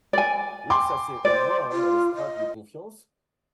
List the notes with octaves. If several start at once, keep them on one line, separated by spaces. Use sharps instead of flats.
D5 G#5
G5 C6 D6
C5 D5
F4
D#5